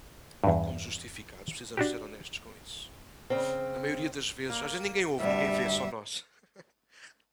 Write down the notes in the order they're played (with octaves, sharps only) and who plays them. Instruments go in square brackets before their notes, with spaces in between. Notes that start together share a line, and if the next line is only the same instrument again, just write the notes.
[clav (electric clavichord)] E2 G2
D4 F#4 G4
[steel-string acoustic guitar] C#3 C4
A#3
[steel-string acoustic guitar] D2 G2 [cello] G3 E5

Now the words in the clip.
do que como justificados. Precisamos ser honestos com isso. Na maioria das vezes, às vezes ninguém ouve, ninguém vê, só nós.